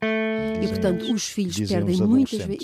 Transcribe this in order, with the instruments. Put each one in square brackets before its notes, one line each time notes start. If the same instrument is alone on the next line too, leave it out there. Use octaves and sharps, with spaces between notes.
[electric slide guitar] A3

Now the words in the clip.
Dizem e, portanto, eles, os filhos perdem os muitas vezes.